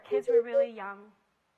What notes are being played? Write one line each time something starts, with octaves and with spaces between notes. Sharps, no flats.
G#4
B4
A#4
C#5